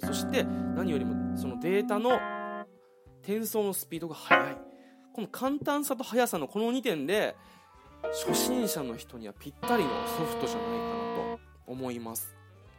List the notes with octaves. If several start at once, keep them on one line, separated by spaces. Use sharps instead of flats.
F#2 G3 B3
G#3 F4
C#4 F4 C5 D#5 F#5
A#4 D#5
A3 B3 D#4 F4 G4 A4
A#4 D#5
A#3 B4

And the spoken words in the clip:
そして何よりもそのデータの転送のスピードが速い。この簡単さと速さのこの2点で 初心者の人にはぴったりのソフトじゃないかなと思います。